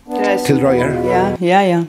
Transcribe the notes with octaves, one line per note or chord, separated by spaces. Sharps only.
B3 D4
E2
B2 E4
F4
B4
E2 A4